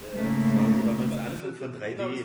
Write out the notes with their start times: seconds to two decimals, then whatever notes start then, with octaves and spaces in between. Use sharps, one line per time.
0.13 G#2 C#3 A3 A#3